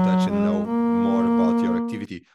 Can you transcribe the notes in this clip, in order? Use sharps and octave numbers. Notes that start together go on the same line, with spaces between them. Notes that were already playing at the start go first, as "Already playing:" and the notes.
Already playing: F#3
G#3
A#3